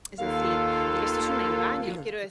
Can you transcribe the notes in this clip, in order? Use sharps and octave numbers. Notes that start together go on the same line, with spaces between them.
D#2 F4 A4 F5